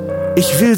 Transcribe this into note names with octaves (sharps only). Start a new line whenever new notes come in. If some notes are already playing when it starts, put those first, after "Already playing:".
Already playing: F#2 D#3 C5
C#5
C5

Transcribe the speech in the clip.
ich will